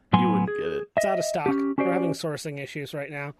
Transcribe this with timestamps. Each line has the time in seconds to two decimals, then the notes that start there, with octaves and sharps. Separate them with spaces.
0.13 A2 F#3 B3 G#5 C6
0.48 G#4
0.97 D#5 E5
1.46 C#4 G4
1.78 C#4 F#4 G4 C5 D5